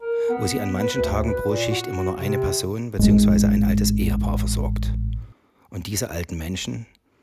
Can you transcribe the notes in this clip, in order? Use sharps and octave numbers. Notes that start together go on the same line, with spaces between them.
A#4
B3
B4
D2
B4
A#2
F#4
C3
A1 G#2 G#3